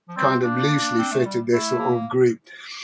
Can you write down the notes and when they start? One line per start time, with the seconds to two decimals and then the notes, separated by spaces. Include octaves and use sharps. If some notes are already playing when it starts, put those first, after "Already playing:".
0.09 F3
0.17 G3 C4
0.36 C4
0.44 A#3 D4
0.99 C4
1.12 A3
1.25 G3
1.52 A3 E4
1.79 A#3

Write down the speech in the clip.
kind of loosely fitted this sort of group.